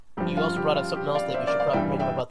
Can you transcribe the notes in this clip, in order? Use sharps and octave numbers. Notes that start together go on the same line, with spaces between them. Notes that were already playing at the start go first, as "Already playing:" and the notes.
G2 F3 G4
F4
G4
F4
G4
D5 F5
C5 E5
A#4 D5
D5 F5
G2 E3 G3 E5 G5
E5 G5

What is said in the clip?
you also brought up something else that we should probably bring up about